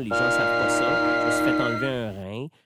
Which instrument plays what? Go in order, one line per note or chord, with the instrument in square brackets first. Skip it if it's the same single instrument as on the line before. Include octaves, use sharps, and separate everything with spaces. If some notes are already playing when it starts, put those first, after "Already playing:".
[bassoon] A#2 [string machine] D#4 B6 C7 [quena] F6